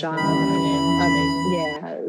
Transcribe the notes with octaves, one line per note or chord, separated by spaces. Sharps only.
D#2 E3 G3 C#4 B5
E2 E3